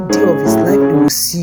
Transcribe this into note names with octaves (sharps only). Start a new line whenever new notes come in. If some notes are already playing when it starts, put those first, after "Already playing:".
Already playing: F#3
G#2 C#4 G#4
A2 F#3
C#3
C#4 G#4
D3